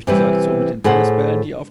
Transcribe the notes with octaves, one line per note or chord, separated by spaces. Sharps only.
C3 E3 G3
A2 G#4 C5 F#5